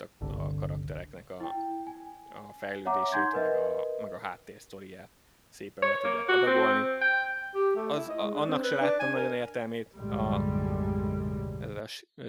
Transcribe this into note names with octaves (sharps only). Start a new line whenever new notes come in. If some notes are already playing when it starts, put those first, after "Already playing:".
G1 C2 D3
E4 G5
G#5
C#5 E5 F#5 A#5 D6
D#4 F#5 G#5 C6 G6 G#6
A#4 B4 D#5 E5
C#5
A#3
F#4
C4
G5
G4
A3
E4
D#5
G#3
D4
C4
B4
D4
G#5
A#4
B1 F#2 A2 D3 G3 G#3